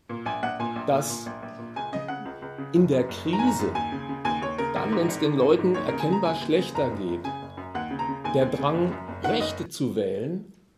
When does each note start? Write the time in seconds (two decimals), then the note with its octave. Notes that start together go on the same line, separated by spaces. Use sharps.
0.09 A#2
0.26 A#1 G#5
0.43 A#1 F#5
0.59 A#2 G#5
0.76 A#1
0.92 A#2
1.09 A#2
1.26 A#1
1.42 A#1
1.58 A#2
1.76 C#2 G#5
1.93 C#3 D#5
2.08 C#3 F#5
2.25 C#2
2.42 C#2
2.58 C#3
2.76 F#1
2.92 F#2
3.09 F#1
3.26 D#3
3.33 A#5
3.39 G#5
3.42 F#1
3.47 A#5
3.59 F#2
3.75 D#2 G#5
3.92 C#3
4.09 C#3
4.25 D#2 G#5
4.42 D#2 C#5
4.58 C#3 A#4
4.76 G#1
4.92 G#2
5.08 G#1
5.25 D#3
5.42 G#1
5.58 G#2
5.74 D#2 C#5
5.88 C#3 A#4
6.00 G#5
6.08 C#3 A#5
6.25 D#2 G#5
6.41 D#2
6.58 C#3
6.75 F#1 A#5
6.92 F#2
7.08 F#1
7.24 C#3 G#5
7.42 F#1
7.57 F#2
7.75 D#2 F#5
7.91 C#3
7.99 A#5
8.08 C#3
8.24 D#2 G#5
8.41 D#2
8.58 C#3
8.74 F#1
8.91 F#2
9.08 F#1
9.24 D#3 F#5
9.40 F#1 D#5